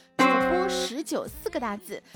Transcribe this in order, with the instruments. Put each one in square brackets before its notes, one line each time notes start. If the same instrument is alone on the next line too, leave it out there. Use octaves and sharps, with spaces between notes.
[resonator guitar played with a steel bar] F#3 C4 F#4 C5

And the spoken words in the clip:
“主播十九”四个大字。